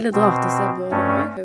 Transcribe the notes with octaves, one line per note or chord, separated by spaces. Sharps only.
B2 C4
G2 A3 C#4